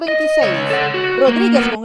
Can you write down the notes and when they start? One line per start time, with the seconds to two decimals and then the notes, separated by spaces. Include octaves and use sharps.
0.08 D#5
0.43 C#2 C#5
0.70 A4 F#5
0.94 F#4
1.28 A#3
1.56 A#3 B3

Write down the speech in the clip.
26, Rodríguez con